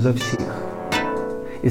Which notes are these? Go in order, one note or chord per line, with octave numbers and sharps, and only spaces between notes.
F2 F#3 D5
A3 B3 D#4 B4 A5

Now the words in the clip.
за всіх. І